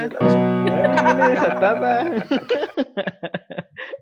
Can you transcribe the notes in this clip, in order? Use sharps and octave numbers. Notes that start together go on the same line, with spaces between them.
B2 F#3 B3